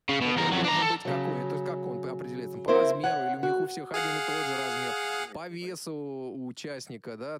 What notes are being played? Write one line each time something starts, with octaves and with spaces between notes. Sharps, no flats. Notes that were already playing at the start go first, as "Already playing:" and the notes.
C#3
B2
E2 A#4
F2 F#3
D4 A#5
A4
C#3 F#3
C4 E4 A#4 C5
C#5 F#5
F#4
G#4 F5 F#5